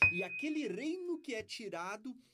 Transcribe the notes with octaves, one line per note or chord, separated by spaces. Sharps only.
D#7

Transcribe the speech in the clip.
E aquele reino que é tirado